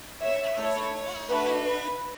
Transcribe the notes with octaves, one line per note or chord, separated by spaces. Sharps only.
C#5 E5
A3 E4 A4 C#5
A3 D4 F#4 B4
B4